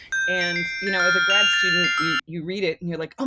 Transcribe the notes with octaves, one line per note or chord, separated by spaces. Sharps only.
G6
D7
C7
A6
F6
F7
A6
F7
C7
E6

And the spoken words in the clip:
And you know as a grad student you you read it and you're like oh